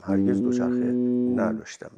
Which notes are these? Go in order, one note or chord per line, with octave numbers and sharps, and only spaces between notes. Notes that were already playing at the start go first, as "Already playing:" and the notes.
G2
B2
A2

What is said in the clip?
هرگز دوچرخه نداشتم.